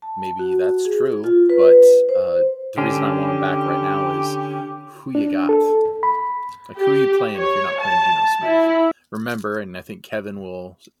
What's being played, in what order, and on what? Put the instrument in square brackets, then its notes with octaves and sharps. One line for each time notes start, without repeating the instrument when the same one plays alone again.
[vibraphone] A5
F#4
G#4
F4
B4
C5
[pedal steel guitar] D3 C#4 [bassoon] G4
[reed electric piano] D4
A4
B5
[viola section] G4
C#5
A5
E4